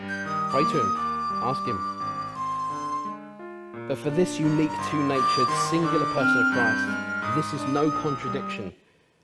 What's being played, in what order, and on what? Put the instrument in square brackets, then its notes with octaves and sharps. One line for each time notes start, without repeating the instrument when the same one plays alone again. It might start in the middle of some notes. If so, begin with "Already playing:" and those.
Already playing: [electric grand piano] G2 G3
[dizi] G6
[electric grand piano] D#3 [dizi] D#6
[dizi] D6
[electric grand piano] A#3
[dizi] D#6
[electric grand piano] D#2 [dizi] D6
[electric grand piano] G3
G2
G#1
[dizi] D6
[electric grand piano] G#1 [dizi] C6
[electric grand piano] D3
G#3
F4
A#2
D4
[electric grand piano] G2 [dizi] A#5
[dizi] A#5
[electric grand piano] G1 [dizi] C6
[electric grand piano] G1 [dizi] D6
[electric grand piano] D#3 [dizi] C6
[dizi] D6
C6
[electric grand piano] D3 [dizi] D6
[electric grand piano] C4 [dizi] F6
[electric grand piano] G2 [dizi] G6
[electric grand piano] G#3 [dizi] F6
[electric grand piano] G#2 [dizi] D#6
[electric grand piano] D4
A#1
G3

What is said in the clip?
Pray to Him, ask Him. But for this unique, two natured, singular person of Christ, this is no contradiction,